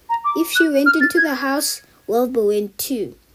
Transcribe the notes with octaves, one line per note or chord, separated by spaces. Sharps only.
A#5
D6
F#6
F6
A6
G#6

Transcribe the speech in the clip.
If she went into the house, Wilbur went too.